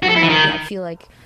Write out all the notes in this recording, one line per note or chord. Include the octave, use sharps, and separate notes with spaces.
F#4
A4
E4
E3
D#3